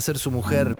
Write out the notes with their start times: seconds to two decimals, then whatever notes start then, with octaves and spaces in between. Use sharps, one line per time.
0.24 F#2
0.44 D#3 G#3 B3 E4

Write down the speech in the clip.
ser su mujer